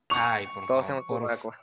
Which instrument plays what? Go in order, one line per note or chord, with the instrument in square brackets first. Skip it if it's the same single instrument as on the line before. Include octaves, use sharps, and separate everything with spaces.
[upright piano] C#6 F7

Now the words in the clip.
Ay, por Todos favor. hemos por- Malacopa.